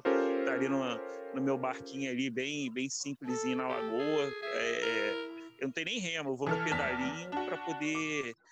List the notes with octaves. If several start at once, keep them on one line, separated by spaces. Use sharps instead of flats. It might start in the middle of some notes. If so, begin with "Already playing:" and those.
C#4 F4 G4 A4 A#4 C5
A4
G4 A4
G#4
G#4 E5
E4 A#4
E3 A4 F6
E2 A5 F6 B6
D4 F#4
D6